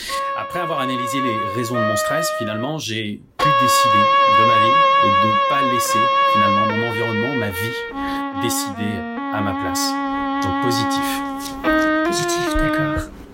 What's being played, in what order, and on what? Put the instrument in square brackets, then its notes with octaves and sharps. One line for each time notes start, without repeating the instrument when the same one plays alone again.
[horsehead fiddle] C#5
C#5
D#5
C#5
C#5
A#4
A#4
C#4
C#4
A#3
C#4
D#4
F4
D#4